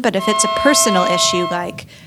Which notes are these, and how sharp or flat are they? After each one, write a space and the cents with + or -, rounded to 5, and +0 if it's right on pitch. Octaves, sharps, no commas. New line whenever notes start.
E5 +0 C6 +40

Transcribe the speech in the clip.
But if it's a personal issue, like